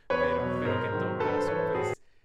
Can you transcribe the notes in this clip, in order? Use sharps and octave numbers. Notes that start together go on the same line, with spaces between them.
E2 B4 C#5
B2 F#3
G#2 A#4 C5
D#3 F#3
G2 A4 B4
C5
E3 B4 C#5
A2 F#4 G#4